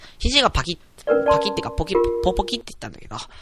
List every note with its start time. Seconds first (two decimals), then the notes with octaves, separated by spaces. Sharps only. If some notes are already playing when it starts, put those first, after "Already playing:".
1.07 C#4 A#4 B4 D5
1.26 D5 A5 C6
1.95 F4 G4 A#4